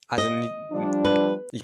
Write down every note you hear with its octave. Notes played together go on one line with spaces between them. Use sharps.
D#5
F3 G3 D4
B4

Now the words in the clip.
also ich